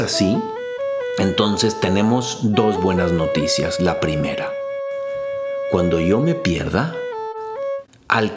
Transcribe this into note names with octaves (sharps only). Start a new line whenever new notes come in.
E4
A4
B4
C#5
B4
B4
A4
F#4
A4
B4
C#5
B4
C#5
B4
A4
A4
C#5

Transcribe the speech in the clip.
así, entonces tenemos dos buenas noticias. La primera, cuando yo me pierda, al